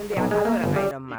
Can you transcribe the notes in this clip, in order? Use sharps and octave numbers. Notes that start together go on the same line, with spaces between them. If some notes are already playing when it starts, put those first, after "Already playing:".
B1
G#3
A#3
G1
G3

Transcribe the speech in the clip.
el día, adoran a Elon Musk.